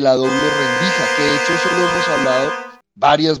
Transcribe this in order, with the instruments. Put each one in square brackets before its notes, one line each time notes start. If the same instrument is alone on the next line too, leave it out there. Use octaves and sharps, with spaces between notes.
[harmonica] A#3 B3 C5